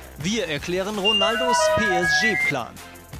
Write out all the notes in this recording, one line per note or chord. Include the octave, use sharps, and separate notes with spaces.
F7
E5
F#6
B5
D#5
G#6
F#5
G#6
B6
C7